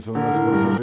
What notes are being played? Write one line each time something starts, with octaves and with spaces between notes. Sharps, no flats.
D3 A#4
A2
G2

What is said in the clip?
są na spacerze.